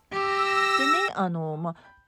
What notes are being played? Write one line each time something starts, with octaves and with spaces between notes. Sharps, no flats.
G4 E6 A#6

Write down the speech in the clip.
でねあのまあ